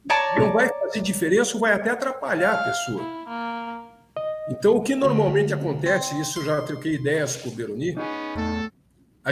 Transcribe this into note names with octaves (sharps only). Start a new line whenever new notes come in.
C#5 D5 A5 A#5
F5
E4
A#3
D#5
D2
C4
C6
B3 C#4 D#4 G#4
E2 A2 A4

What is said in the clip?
não vai fazer diferença ou vai até atrapalhar a pessoa. Então, o que normalmente acontece, isso já troquei ideias com o Beroni, a